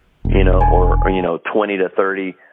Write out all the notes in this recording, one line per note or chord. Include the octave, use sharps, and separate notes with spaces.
E1
G#5